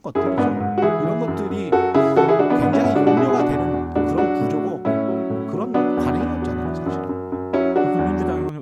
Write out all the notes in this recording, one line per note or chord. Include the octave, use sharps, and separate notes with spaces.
F#2 E4 G#4
C#4 E4
G#2 B3 D4
G#2
F#4
E3 E4 G#4
E3
F#2
F#2
F#2 F#4 A4
C#3 E4 G#4
E3 F#4 A4
E4 G#4
E3 D4 F#4
B3 D4
G#2 B3 D4
C#4 E4
G#2 C#4 E4
D4 F#4
B2 D4 F#4
E4 G#4
B2 E4 G#4
D4 F#4
E2
E2
A2 D4 F#4
F#3 D4 F#4
A2
F#3
A2 C#4 E4
F#3
A2
F#3
F#3 B3 D4
E2
E2
F#3
E3
F#2
F#2
F#2
F#3 C#4 E4
F#3 D4 F#4
E2
F#3